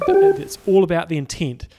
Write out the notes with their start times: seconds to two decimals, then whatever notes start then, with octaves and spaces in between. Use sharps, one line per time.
0.01 D5
0.08 F#4
0.14 G4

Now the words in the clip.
But uh, it's all about the intent.